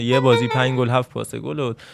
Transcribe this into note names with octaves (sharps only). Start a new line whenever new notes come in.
B4
A#4
A4